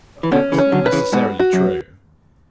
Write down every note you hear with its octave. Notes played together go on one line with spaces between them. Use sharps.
E3
B2 D3 C#4
C#3 E3
C#4
D3 F#3
B4
C#3 E3
G#2 B2 F#4
F#4
F#2